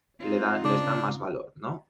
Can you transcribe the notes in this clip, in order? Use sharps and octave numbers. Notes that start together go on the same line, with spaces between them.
C4 D#4 F4
C#3 D4 D6